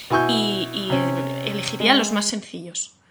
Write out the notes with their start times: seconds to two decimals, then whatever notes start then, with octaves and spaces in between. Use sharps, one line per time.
0.10 B2 E4 G#5 C#6 G6
0.90 C3 C#4
1.80 G#3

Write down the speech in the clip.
y, y elegiría los más sencillos